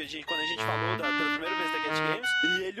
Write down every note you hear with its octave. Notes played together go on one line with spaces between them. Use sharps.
A#5
A2
D4
D#4
D#3
F#5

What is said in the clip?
a gente, quando a gente falou da, pela primeira vez da Get Games, e ele